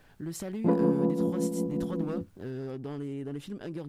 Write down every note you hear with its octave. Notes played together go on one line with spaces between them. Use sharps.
F3 G#3 A3 C#4 F4 B4